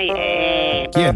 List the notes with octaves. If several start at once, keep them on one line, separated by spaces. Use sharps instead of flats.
G3
F3
F3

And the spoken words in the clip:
Eh, ¿Quién?